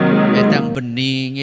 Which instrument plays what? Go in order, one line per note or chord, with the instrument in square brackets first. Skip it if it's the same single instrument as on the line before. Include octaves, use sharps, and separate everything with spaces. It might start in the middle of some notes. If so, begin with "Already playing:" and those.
Already playing: [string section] C3 D#3 F#3 [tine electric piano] A#3
[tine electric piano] G#3
G#3
A#3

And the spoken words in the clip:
wedang bening